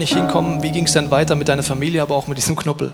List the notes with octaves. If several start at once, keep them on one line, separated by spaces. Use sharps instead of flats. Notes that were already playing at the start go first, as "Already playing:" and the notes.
D#2 D3 C#4 D#4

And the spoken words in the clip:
nicht hinkommen. Wie ging es dann weiter mit deiner Familie, aber auch mit diesem Knuppel?